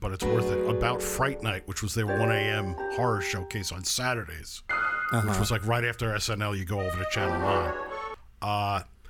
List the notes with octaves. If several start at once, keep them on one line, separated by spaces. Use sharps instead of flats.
F#3 A3 D4 G#4 B4
F4 G4 C#5 D5
G4 A#5
D#6 F6 F#6 C7
D#5
E2 A2 F3 G4
E3 G3 G#3 B3 D4 F#4
C#5
A4 C#6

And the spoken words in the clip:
but it's worth it. About Fright Night, which was their 1 a.m. horror showcase on Saturdays, Uh-huh. which was like right after SNL. You go over to Channel Nine, uh,